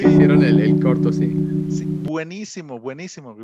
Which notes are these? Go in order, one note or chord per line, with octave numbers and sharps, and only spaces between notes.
D#3 F#3 D4 F#4